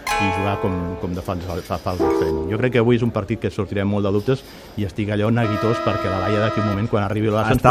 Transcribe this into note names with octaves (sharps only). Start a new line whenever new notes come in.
A3 G#5 C6
E4 G4 G#4 A#4
E4 D#5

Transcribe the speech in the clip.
i jugar com, com de fals, fa fals extrem. Jo crec que avui és un partit que sortirem molt de dubtes i estic allò neguitós perquè la Laia d'aquí un moment, quan arribi Barça, ens està